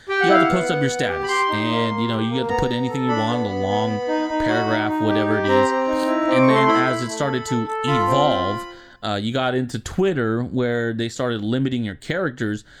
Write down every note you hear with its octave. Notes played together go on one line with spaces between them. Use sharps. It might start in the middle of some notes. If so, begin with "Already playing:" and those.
G4 G5
F#5
E4 F5
F#5
B3
B3
B3
G4
B5
G4 C6
D#4
A#3
A#3
G4
A#3
B3 A#5
B3
A4
D4 B5
B3
B3
B3
B3
D#4
D#4
F#4
D#4
D#4
G4
G4
B5
C4 A#5
C4
D#4
E4
C4 D6
A3 C#6
C6
E4 B5
E4
A3
A4
A4
A4
F4 B5
C4
F4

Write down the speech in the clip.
you got to post up your status, and you know, you got to put anything you want, a long paragraph, whatever it is. And then as it started to evolve, uh, you got into Twitter where they started limiting your characters.